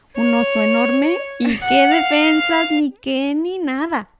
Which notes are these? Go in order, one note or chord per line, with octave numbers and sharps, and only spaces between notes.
C#5
F#5
F5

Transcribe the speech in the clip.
un oso enorme y qué defensas ni qué ni nada.